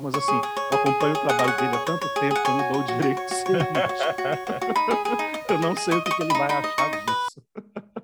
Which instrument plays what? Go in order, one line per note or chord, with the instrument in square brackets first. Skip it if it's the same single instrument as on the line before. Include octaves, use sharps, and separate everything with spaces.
[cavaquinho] C#5 C#6
G#4
G#4
C#5
G#4
G#4
C#5
G#4
G#4 F#5
D#5
C#5 F#5
G#4
C#5
C#5
C#5
G#4
G#4 F#5
C#5 G#5
F#4
C#5
F#4
F#4
C#5
F#4
C#5
F#4
C#5
F#4
C#5
F#4
C#5
F#4
F#4
D#4 B5
G#4
G#4
D#4
D#5
G#4
D#5
G#4
D#5 C#6
D#5 C#6
D#5
B5
D#4
D#4 B5
D#5
D#4 C#6
D#5
B4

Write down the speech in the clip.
mas assim, eu acompanho o trabalho dele há tanto tempo que eu me dou o direito de ser Eu não sei o que, que ele vai achar disso.